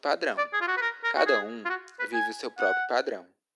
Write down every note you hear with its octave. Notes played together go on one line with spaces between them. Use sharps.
D5
G#4
F4
F#4
B4
A#4
A#4
F#4
G#4
F4
F#4
B4
G#5
F#5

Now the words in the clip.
padrão. Cada um vive o seu próprio padrão.